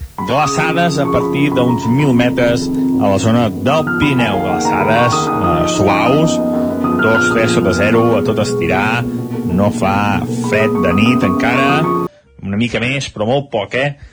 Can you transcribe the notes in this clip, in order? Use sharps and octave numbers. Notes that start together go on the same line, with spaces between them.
B5
C#6
C#3 D#6
F3
F3
F#2
C#3 C#6
F3 B5
F#2
F#2 B5
F1 A#5
F1
F2 B5
F2
F1
D#3
F2
F2
G#1
F#2
F#2
G#1
B3
B3 D#6
F3 F6
F3 B5
D#2 G#5
D#3 F5
D#2 F#5
D#2 A#5
D#3 B5
D#2 C#6
D#2 D#6
D#2 D#6
F3 D#6
D#4
D#4
F#2
B3 D#6
D#4
B3
F#2
B3
F3 D#6
F3 F6
A#1 F6
A#2 D#6
F3
A#2
B3
B3 C#6
G#3
B1
G#3
B3
B1
B3
A#2
B2
A#3
B1
B1
B2
B2
B1
A#3
G#3 B5
B3 D#6
C#3 C#6
B3 D#6
F#2 D#6
C#3 C#6
F#2
F#2 C#6
F3 D#6
F3 C#6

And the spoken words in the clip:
glaçades a partir d'uns 1.000 metres a la zona del Pirineu, glaçades eh, suaus, 2-3 sota 0 a tot estirar, no fa fred de nit encara, una mica més, però molt poc, eh?